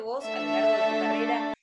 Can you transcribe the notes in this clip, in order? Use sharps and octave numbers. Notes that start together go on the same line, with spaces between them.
A3 D4 A4 E5